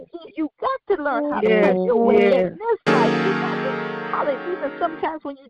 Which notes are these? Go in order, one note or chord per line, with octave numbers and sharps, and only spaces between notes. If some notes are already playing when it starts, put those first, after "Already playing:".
D4
F#3
A#3
D#3 F#3 A#3 C#4 G#4 A4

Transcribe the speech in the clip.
yes. Jesus, you got to learn how to Yes, press your way. yes. In this life, you got to, hallelujah. Even sometimes when you